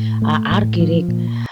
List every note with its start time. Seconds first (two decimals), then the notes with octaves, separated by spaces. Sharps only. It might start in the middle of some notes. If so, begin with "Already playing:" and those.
Already playing: A2
0.22 A3
0.51 A2
0.80 F3
1.08 A#2